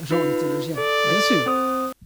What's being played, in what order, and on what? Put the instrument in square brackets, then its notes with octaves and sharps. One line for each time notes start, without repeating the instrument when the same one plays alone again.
[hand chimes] D#4 F4 B4
[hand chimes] A4 [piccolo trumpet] D5
[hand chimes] C4 C5 D#6